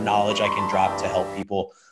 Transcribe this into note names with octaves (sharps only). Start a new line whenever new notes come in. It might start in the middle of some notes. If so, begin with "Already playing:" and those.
Already playing: G2 E3 G3 B3 D4
B5 C#6
A#5 C6
A5 B5
G5 A5
G2 E3 G3 D5 E5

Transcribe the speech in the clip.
knowledge I can drop to help people.